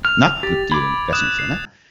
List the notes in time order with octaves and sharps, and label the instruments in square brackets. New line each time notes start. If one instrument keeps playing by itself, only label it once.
[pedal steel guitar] F6 [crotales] F7
[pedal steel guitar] G4 [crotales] A6
[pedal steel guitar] B5 D6 [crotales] G#6
[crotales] D#6 F#6 E7
C7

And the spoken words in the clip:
ナックっていうらしいんですよね。